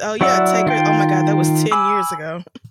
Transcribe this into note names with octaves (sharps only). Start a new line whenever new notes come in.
F#3 E4 D5 F#5 E6
D#3 F4 G5
G#5 B5 D6 E6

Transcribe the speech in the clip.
Oh yeah, Taker. Oh my god, that was ten years ago.